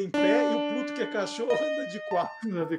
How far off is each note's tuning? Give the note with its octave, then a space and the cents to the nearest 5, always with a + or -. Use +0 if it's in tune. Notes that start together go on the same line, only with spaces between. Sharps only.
D4 -5
D#5 -20
A5 +30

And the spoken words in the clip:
em pé, e o Pluto, que é cachorro, anda de quatro? Anda de